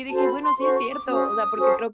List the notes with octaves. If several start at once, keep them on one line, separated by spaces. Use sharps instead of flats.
C#4 F#4 A4 C5 A5
B5
C6
C#4 F#4 A4 C5 C#6
C#6
D6
C#4 F#4 A4 C5 D#6
C#4 F#4 A4 C5